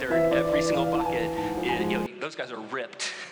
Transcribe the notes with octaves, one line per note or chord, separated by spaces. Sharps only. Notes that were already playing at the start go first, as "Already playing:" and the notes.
Already playing: C4
E3 E5
E3 D5
E3 D5
E3 F5
E3 A5
G#5
E3
G#2 A5
F3
G#5
G#3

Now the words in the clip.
They're every single bucket, it, you know, those guys are ripped,